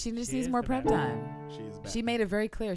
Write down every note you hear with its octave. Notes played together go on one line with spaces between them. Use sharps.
D3 A3 A5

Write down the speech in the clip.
She just She needs more prep Batman. time. She is. Batman. She made it very clear.